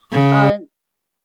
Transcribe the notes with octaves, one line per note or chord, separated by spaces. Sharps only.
C#3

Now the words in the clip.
嗯，